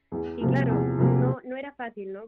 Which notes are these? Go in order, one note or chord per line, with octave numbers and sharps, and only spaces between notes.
E2
C3 F3 A#3
E2
C3 F3 A#3